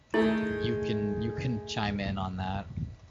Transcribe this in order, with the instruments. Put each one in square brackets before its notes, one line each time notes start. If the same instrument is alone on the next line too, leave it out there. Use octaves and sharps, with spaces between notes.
[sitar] D#3 G#3 [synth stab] A3 [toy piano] E4